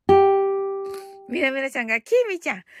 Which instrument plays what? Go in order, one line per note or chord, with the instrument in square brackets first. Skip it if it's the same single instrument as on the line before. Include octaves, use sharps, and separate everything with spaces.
[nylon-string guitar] G4